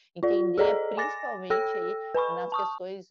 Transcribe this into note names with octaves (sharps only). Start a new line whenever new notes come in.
F4 D5
G#4 A4 D5 D#5 A#5
G#5 D6 A6 A#6
A4 G5 E6 A#6
B4 G#5 B5 C#6
A5 C#6 D#6